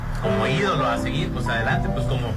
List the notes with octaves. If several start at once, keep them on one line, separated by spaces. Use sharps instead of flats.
G3 E5
C4
C4
C4 D5
A2
A2
B2
B5
B2
G5
B2 F5
B2 D5
C4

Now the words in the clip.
como ídolo a seguir, pues adelante, pues como.